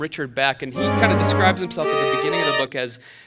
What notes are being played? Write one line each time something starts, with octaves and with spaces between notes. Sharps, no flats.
G2 G#3 C4 C#4 G#4 D5
A#3
G4 A4 D#5
D5 D#5 A#5